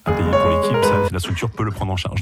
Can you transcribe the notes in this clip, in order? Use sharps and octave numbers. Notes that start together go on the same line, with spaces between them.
F#1 G#4
G#3
C#5
G#3
G#3
A#4
G#2 B4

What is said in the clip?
à payer pour l'équipe. Ça, la structure peut le prendre en charge.